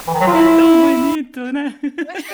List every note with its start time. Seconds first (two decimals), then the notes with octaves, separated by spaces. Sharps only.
0.07 E3
0.14 D#3
0.20 F#3
0.27 F4
0.33 E4